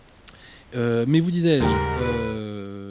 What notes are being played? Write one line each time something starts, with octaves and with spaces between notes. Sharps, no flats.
D#2 G#2 C#3 G3 G#3 G4 A#4
B4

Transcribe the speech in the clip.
Euh, mais vous disais-je,